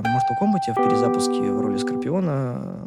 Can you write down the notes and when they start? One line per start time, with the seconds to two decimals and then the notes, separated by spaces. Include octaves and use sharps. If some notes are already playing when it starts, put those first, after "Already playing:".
0.05 G5
0.77 B3 G4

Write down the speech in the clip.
Mortal Kombat, в перезапуске в роли Скорпиона,